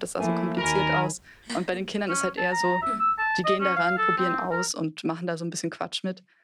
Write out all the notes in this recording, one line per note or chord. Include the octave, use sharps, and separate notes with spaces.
F3 A3 A#3 E4 G#5
D#2 D#3 F#4 A#4 G#5 B5
C#4
A5
A#5
E5
E6
A5
D#5
C#4
F5
A4
C4
A#4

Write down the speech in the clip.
Das sah so kompliziert aus. Und bei den Kindern ist halt eher so, die gehen daran, probieren aus und machen da so ein bisschen Quatsch mit.